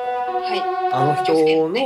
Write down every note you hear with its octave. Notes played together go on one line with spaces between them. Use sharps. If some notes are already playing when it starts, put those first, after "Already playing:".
Already playing: B3
F#4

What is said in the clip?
はい。あの人女性ね。